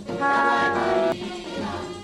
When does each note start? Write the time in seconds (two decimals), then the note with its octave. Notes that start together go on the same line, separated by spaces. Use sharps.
0.18 C#4
0.36 A#2
0.75 B2 E3 A#3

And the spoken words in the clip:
lá vai Maria,